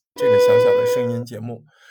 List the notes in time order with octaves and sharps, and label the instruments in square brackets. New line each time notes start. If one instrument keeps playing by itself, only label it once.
[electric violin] B4